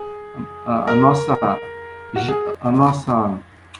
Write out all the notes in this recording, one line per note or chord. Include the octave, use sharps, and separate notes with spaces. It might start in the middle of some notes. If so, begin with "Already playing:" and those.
Already playing: G#4
A#4
F#4
G#4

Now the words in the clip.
a, a nossa a nossa